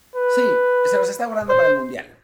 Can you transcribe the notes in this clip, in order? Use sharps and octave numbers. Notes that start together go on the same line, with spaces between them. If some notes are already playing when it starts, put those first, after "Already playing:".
B4
C5